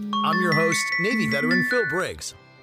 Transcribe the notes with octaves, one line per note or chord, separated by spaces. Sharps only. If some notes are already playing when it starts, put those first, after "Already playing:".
Already playing: G#3
C#6
A6
B6
C#7
B6
A3 B6
B6
B3
A6
F#6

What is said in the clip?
I'm your host, Navy veteran Phil Briggs.